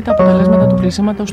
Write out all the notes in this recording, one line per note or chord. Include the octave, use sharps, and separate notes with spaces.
D#5
F#3 C#5
F#3
B2